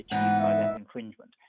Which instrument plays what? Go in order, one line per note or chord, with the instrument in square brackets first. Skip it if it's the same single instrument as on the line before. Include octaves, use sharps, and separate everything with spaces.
[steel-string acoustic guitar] G#2 E3 B3 D#4 [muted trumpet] F#5
[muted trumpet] E5